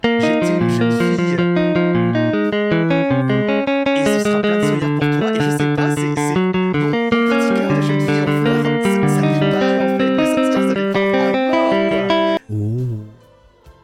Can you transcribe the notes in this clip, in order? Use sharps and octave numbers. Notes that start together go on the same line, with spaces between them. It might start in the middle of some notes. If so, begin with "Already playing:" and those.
A#3
D#4
F3
A#2
A#3
F3
F3
F3
D#4
F3
A#2
D#4
G#3
G#3
E3
C#4
C3
G#3
C#4
C#4
C#4
G#3
G#3
G#3
D3
D3
D3
A3
D3
D3
D3
D3
D3
F#3
F#3
D3
A#3
A#3
C#4
G3
D3
G3
D3
D3
A#3
A#3
G3
D3
D#4
G3
C4
G3
C4
D#4
C4
G3
G3
G3
C4
C4
E4
G3
G3
E4